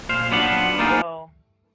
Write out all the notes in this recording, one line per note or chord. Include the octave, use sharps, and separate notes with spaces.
A#2 C5 F5
F#3 B3 D4 F4 F#5
A#3 D#4 F4 G#4